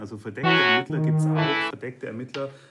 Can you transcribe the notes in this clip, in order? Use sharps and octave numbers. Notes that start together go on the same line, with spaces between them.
A2 E3 F#3 C#4 F#4
D#3
E3 A3 E4